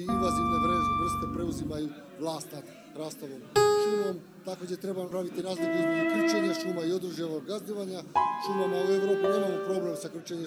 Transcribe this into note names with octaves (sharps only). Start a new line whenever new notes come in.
F#1 C#2 A#3 D6
G#4
E4 E5
G#5 B5 C6
G4
D5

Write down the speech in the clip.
invazivne vrste preuzimaju vlast nad hrastovom šumom. Takođe treba praviti razliku između krčenja šuma i odruževog gazdivanja šumama. U Evropi nemamo problem sa krčenjem